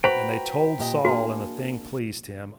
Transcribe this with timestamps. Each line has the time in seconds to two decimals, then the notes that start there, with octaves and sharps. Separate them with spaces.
0.04 F#4 B4 C5 G5 A#5 B5
0.79 A#2 G4 D#5
1.05 A#3 D4 F#4 G#4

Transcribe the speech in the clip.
and they told Saul, and the thing pleased him.